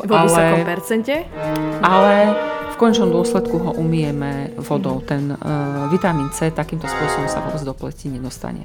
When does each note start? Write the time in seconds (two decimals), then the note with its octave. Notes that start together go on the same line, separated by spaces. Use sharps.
0.12 G4 B4 F5
1.30 D#3 D#4 A4
1.87 A#4 B4 D#5
2.32 D4 A#4
2.84 A#3 A#4 B4 F#5
5.45 E2 G5
5.74 A4 D#6
6.40 F#2
6.84 B2 C4 G#4 F5 F#5 A#5
7.20 C3 G#3 C4 D#4